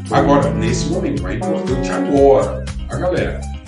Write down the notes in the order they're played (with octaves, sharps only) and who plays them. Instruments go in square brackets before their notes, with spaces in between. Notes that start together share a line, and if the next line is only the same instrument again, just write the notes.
[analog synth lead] A2 [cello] E3
[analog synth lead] F#3 [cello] G3
[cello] C#4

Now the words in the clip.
Agora, nesse momento, é importante agora, a galera.